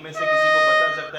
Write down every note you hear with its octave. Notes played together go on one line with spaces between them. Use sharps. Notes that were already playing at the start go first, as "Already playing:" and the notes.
D#5